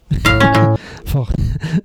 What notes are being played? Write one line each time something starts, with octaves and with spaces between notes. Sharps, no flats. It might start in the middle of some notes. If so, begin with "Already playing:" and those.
A2 F5
C#4
A2